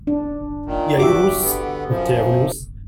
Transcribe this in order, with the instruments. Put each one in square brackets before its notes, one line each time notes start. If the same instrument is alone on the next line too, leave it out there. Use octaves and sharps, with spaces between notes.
[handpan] D4
[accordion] A#2 D#3
[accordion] E2 D6 [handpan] F#4 G4 E5
[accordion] D3 B3
F#2 F3